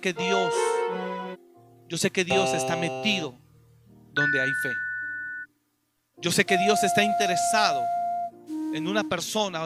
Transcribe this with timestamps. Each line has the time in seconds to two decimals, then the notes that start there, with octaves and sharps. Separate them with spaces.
0.18 A#4 F5
0.53 F#4 A4 C5
0.88 F#3 B4
2.31 C3
4.17 F#6 A6
6.48 F5
8.48 D#4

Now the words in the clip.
que Dios, yo sé que Dios está metido donde hay fe. Yo sé que Dios está interesado en una persona,